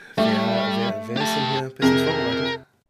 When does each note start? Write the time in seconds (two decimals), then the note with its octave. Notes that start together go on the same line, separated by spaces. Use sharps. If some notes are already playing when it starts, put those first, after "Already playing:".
0.18 G3 A3
1.17 G4 A5
1.82 F2 C3 G#4 A#4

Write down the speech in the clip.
wer, wer, wer ist denn hier bestens vorbereitet?